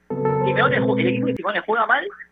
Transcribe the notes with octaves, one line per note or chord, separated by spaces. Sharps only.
C#3 F#3 B3 A4
A4
A#4
C5
B4
B2 G#3 C4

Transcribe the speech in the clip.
Simeone, el equipo de Simeone juega mal,